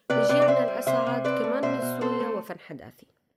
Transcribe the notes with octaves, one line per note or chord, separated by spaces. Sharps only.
C3 B4 D5
C3 B4 D5
D5
C4 C5 E5
G3
C3 C5 E5
C3
C4 B4 D5
A3
B2 C5 E5
B2
C4 A4 C5
A3